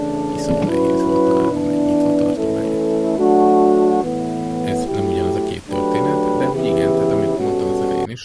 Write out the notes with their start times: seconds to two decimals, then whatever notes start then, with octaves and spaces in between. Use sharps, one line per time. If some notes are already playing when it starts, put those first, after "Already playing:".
Already playing: C#3 E3 A3 D4
0.68 F#3 C#4 E4 B4
1.51 E3 B3 D4
2.35 E3 A3 C#4 E4 A4
3.18 F#3 A3 D4 F#4
4.02 A2 E3 B3
4.85 F#3 A3 E4 G4
5.68 F#3 A3 D4 G4 B4
6.51 C#3 E3 B3 E4 G4
7.35 B2 G3 C#4 F#4 A4